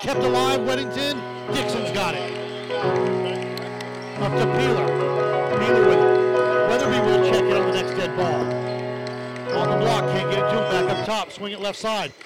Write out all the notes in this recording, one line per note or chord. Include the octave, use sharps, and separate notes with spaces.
B2 G#3 F#4 B4
B2 G#3 G#4
B4
B2 F#3 G#4 C#5
C#3 G#3
F#4 B4
F#4
G#4
F#4 B4
G#4 C#5
B4 D#5
C#5 F#5
B2 G#3 B4 D#5
F#4 B4
G#4
F#4 B4
B4 D#5
B4 D#5
G#4
B2 G#3 G#4
F#4
C#5
F#4 B4
G#4 C#5
B2 G#3
B4
C#3 F#3 G#4 C#5
D#5
C#5 F#5
C#5 F#5
B4 D#5
B4 D#5
B4 D#5
F#4
B2 F#3 F#4